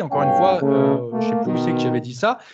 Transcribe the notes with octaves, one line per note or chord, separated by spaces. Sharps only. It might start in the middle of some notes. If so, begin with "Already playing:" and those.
B1 G2 C#4 F5 G5
C#3 A3
A3 A#3
B2 D#3